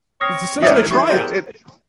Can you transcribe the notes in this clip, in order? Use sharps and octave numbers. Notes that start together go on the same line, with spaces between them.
C4 C#5 D#6 F6 A#6 C7
G#2 E3 B3 D4 F4 E5 D6 D#6
A#4
F2 D#3 E3 B4 C5 C#6
E2 G4 A#4 C5 A#5 G6